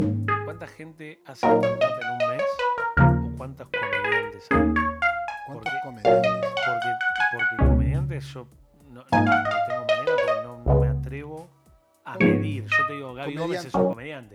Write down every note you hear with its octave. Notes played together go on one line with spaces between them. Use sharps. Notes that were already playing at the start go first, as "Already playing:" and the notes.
Already playing: G#2 D#3 A#3 C#4
G#4
A#2 F#3 A#3 D#4 A#4
C#5
D#5
F#5
D#5
C#5
B4
A#4
D#2 C#3 F3 A#3 A#4
B4
C#5
B4
G#4
A#4
D#2 D#3 A#3 C#4 G#4
C#5
F5
G#5
F#5
A#2 F#3 A#3 C#4 F5
D#5
C#5
F#5
F5
F#5
F#5
F#5
G#5
F#5
C#2 B2 G#3 C#4
G#2 F3 A#3 D#4 G#5
F5
F#5
D#5
F5
D#5
D#5
B4
C#5
D#5
C#2 C#3 G#3 B3
G#2 F3 G#3 B3 C#5
D#5
D#3 F#3 C#4